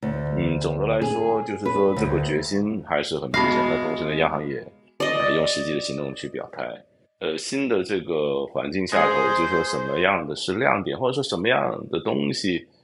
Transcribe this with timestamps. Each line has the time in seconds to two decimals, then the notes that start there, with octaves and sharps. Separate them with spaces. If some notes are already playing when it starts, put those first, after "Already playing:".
0.02 D2
1.02 G#4
1.66 B4
1.96 D2
3.34 G#3 B3 F#4 F5 A5 B5 A#6
5.00 D5 D#5
8.92 G#3 G#4 C5